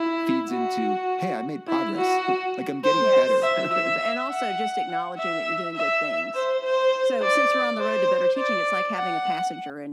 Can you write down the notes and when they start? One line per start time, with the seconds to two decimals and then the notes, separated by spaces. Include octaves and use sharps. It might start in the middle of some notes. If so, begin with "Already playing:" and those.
Already playing: E4
0.51 F#4
1.68 E4
1.97 F#4
2.84 C5
3.43 E5
3.72 E5
4.31 F#5
5.18 E5
5.76 E5
6.35 C5
6.64 C5
7.22 D5
7.80 C5
8.38 D5
8.96 F#5